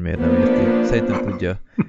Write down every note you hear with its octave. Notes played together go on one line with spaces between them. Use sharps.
F3 A#3 B3 D4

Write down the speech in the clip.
miért nem érti. Szerintem tudja